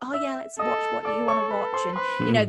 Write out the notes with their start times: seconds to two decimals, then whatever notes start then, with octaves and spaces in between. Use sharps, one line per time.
0.13 E5 E6
0.59 A4 D#5 D#6
1.04 A4 D5 D6
1.28 C#5 C#6
1.50 B4 B5
1.73 C5 C6
1.96 B4 C5 C6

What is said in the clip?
oh, yeah, let's watch what you want to watch. And, you mm, know, hmm.